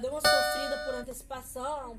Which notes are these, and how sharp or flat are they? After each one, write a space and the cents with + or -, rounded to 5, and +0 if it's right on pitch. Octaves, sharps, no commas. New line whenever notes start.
D5 +35 F#5 +0